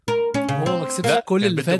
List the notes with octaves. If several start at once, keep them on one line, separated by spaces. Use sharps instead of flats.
A#4
C#4
C#3
C4
A#3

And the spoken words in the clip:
وهو ما كسبش لا كل اللي فات.